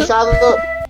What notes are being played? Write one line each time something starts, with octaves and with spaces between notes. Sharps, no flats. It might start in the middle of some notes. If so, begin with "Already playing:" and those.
E5